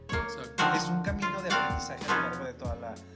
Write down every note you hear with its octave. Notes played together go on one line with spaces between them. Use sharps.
A#3 C#5
D3 D#3 F3 F#4 A#4 C5
F4
A#3 C4 F#4 D5 F5 F#5
F3 B3 C#4 D#4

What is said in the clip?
Exacto. es un camino de aprendizaje a lo largo de toda la,